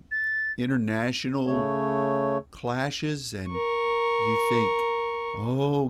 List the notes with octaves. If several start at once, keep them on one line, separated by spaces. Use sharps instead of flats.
A6
C#3 A3 C#5
A#4 C#6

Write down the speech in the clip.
international clashes, and you think, oh,